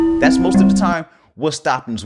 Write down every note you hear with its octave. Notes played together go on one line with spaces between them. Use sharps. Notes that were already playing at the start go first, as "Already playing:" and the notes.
Already playing: E4
C4
G3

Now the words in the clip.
that's most of the time what's stopping us.